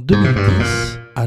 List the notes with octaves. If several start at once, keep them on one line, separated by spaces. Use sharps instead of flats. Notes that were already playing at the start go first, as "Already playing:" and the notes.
G#2
C3
G2
F#2
A#2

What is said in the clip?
2010 à